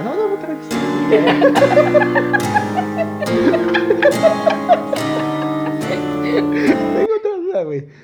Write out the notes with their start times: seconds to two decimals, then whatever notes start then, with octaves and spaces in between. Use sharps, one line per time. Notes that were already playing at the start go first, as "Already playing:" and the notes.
Already playing: D#3 G#3 B3
0.71 F#2 D3 F#3 A#3 D4
1.56 B2 F#3 B3 D4 F4
2.40 G#2 D#3 G3
3.26 A2 F3 A#3
4.11 G2 D#3 G#3 C#4
4.96 D3 G3 B3 D#4
5.81 F2 D3 F#3 A3 D4
6.66 G2 E3 A3 C4 D#4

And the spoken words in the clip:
No, no, no te vayas. Sí, ya, ya. tengo otra duda, güey.